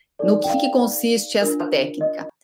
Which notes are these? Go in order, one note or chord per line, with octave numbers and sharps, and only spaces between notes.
D#4 A4 D5
G5
F5
D4 F4 A#4
D#5